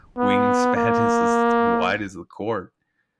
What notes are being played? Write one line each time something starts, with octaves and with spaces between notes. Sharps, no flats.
B3
A#3